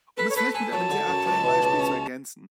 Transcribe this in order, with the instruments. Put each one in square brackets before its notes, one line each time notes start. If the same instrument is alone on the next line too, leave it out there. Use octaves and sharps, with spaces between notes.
[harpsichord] A4 [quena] B4
[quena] C#5
[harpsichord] A4 [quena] B4
[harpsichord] A4 [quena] G#5
[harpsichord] F#2 [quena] A5
[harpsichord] D3
F#2
C#2
B2
C#2
C#4